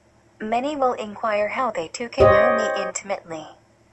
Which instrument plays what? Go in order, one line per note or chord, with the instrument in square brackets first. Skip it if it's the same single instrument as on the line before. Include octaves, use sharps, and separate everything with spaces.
[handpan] G4 C5 C#5 D#5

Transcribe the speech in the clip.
Many will inquire how they too can know me intimately.